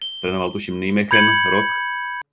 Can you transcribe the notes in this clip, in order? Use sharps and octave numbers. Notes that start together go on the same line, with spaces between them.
G7
B5 G6 G#6 C#7 F#7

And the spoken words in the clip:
Trénoval tuším Nijmegen rok